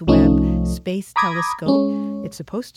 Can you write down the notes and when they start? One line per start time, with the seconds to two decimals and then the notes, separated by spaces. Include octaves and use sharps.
0.07 C2 F3 A3 C#4 D#4
1.16 A#5 B5 D6 D#6 G#6 A#6
1.66 G#3 C#4